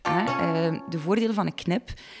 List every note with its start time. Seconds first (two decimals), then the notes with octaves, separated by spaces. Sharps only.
0.05 F4 G4 A4
0.27 C#4